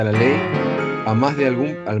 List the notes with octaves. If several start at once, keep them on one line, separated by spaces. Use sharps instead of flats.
G#1 A2 F#3 B6 D7
D3 D#3 F3 A3 C4 D#4
G#4 F6 C#7
F3